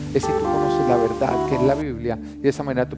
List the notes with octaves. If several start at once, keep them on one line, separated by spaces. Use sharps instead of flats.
G4 A4
F4 G4
E4 F#4
D4 E4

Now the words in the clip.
es si tú conoces la verdad, que es la Biblia, y de esa manera tú